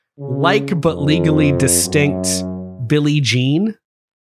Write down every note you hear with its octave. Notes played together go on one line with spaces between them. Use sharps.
C#3
F2
F#2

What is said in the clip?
like but legally distinct Billie Jean.